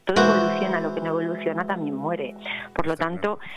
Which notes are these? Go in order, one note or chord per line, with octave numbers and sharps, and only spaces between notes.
E3 G#3 F#4 C5 D6